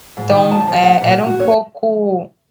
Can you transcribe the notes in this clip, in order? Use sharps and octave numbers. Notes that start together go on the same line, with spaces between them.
G#2
D#3
A5
F3
F#5
A#2
F#4
C#5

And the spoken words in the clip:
Então, é, era um pouco